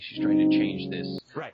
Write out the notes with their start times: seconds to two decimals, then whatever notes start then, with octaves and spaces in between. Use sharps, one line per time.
0.16 C#2 C#3 F#3 C4 D#4